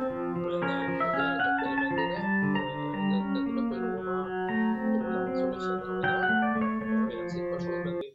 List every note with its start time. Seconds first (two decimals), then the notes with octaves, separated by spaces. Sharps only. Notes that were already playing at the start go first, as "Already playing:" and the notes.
Already playing: C4 A4
0.10 F3
0.36 F3
0.62 C#4 A#4
0.82 A#4
0.88 F3
1.00 E5
1.13 C#4
1.19 F5
1.39 C#4 F#5
1.59 A5
1.65 C#4
1.78 A5
1.91 F3
1.98 A#5
2.16 G3 A5
2.42 D3
2.55 A#5
2.69 D3
2.93 G3 A#5
3.20 C#4
3.46 A#3
3.71 F#3
3.98 F#3
4.24 F#3
4.49 A3 A#5
4.75 C4
5.01 F#3
5.27 C4
5.52 F#3
5.78 F#3
6.03 F#3 G5
6.23 F#5
6.29 A3
6.42 D5
6.55 A3
6.61 C#5
6.81 A3 C#5
7.07 F3
7.32 F3
7.59 F3
7.85 F3